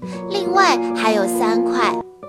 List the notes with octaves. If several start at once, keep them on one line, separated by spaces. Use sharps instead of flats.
A#2 C#5
F5
A#2
F5
A#2
G#5
F3
F3
F3
D#3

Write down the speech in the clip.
另外还有三块，